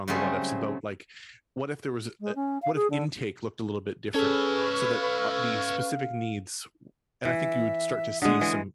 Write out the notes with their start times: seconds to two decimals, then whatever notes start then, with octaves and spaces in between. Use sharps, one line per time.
0.08 C#3 F#3 G3 A3 C4 G#4
2.20 G#3
2.35 C#4
2.62 F5
2.75 G#4
2.90 D3
4.15 C#4 G#4 A4 B4 C#5 E5 C#6 F6
4.91 F5
7.25 E3 E5
8.22 D3 G#3 D#6
8.41 E3 G#3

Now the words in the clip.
on the what ifs about like what if there was a, what if intake looked a little bit different so that our, the specific needs and i think you would start to see some